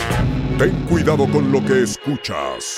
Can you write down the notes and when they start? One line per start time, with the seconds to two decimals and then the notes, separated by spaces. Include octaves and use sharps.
0.19 G1 C3
0.92 F2 A2 D#3
1.09 G#2 D3